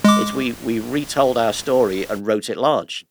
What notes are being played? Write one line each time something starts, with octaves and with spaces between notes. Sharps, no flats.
G#3 D6